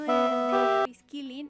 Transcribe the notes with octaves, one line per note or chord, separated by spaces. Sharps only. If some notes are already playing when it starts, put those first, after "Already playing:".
B3 E5
B3
G4